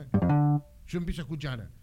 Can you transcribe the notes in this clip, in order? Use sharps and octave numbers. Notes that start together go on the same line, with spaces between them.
G2
F2
D3